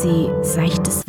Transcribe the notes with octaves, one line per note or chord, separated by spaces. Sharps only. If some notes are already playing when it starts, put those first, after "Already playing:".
Already playing: F#1 E2 D3 G3 B4
A4
B4
C5
F#1 E2 D3 G3